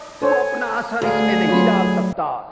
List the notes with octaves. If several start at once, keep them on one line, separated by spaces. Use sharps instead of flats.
A4 C5 C#5 G#5
D2 F#4 G#4 A4 F5
F#3 F4 B5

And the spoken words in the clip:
تو اپنا اثر اس میں نہیں ڈال سکتا۔